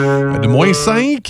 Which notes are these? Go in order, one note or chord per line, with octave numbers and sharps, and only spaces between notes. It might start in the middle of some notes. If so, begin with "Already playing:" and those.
Already playing: C#3
D3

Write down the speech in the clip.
euh, de moins 5.